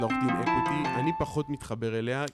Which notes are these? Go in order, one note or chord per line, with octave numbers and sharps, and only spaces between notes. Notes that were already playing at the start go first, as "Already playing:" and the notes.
Already playing: G5
C4
F3
E4 A5
F3
C3 A5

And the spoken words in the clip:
לעורך דין equity, אני פחות מתחבר אליה.